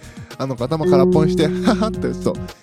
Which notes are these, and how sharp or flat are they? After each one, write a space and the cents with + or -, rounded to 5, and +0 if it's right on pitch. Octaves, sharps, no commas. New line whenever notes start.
F#3 -20 F#4 -35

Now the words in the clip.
あの、頭空っぽにして、ははってそう。